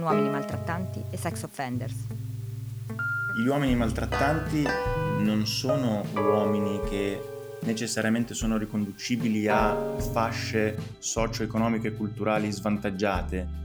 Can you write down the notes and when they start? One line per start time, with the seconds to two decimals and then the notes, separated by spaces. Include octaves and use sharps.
0.10 G#3 D#5 E5
2.99 F6
3.79 C2 C3
4.12 A3 B3 B4
4.66 G4 B4 A5
4.96 D#3
5.69 D#5
6.16 G#4 A4 C#5 B5 D6
9.49 C#3 G3 G#3 A#3